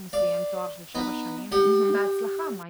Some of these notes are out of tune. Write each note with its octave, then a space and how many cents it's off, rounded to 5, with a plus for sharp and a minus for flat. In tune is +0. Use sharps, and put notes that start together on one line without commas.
D5 +0 F5 -10
B3 +0 D#4 -20
G4 +0 D5 +40 F#5 +5